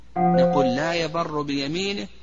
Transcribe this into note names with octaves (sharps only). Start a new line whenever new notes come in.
F3 F#5
C5
F#5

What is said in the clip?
نقول لا يبر بيمينه